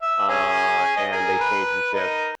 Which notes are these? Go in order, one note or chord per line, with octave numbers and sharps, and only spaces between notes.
E5
C#4 G#4
D#5
G#4 A#4
B4
D#4 A#4